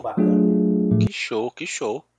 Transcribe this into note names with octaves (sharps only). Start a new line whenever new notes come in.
F#3 A3 D4 F4 G#4
A2 F3 A3